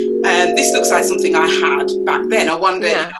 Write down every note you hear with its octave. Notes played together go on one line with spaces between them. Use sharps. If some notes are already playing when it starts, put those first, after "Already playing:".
Already playing: A#3 C#4 F4 F#4 G#4
A#4
F5
F5
D#5
C#5
A#4
G#3 C#4 F4 F#4
G#4
F#4
A#3 D#4 F#4